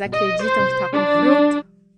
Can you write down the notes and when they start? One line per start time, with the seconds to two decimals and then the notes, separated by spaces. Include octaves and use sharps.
0.13 D#5
0.44 C5
0.93 D4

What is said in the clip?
acreditam que tá com fruto?